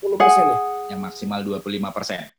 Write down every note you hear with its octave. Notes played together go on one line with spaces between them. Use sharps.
G#4 F#5